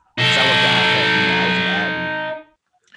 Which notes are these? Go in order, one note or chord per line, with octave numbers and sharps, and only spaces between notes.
D#4 A4